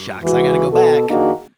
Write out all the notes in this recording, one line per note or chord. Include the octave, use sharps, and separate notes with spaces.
D#2 E3 G#3 F#4
B2 A4
D#3 A#3 D4 D#4 F#4 G#4